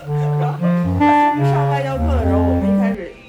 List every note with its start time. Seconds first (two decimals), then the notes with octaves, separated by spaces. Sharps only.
0.05 D3
0.60 F3
0.85 F#2
1.00 D4
1.37 C#3
1.92 D#2
2.22 F2
2.61 G3